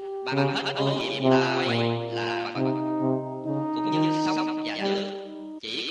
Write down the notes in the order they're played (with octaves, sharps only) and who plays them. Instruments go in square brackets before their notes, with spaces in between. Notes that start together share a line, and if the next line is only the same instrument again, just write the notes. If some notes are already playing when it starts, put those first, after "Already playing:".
Already playing: [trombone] G4
[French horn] C#3
[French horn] C#3 [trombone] G4
[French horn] C3 [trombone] F4
[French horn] A#2
[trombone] F4
[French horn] C3 [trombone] D#4
[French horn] C3
[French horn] C#3 [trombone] D#4
[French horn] D#3
G3
[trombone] D#4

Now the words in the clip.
Bằng hết ô nhiễm tà quấy là phật. Cũng như sóng và nước, chỉ